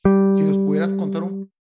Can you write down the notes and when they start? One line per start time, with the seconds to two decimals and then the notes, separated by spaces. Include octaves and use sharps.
0.05 G3